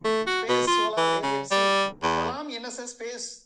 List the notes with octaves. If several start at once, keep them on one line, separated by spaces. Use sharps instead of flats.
A3
F#4
B2
F4
E3
C#3
G3
E2